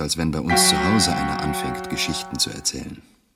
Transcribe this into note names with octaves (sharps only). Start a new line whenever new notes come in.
F#3 F#4 F5 G5 B6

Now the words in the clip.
als wenn bei uns zu Hause einer anfängt, Geschichten zu erzählen.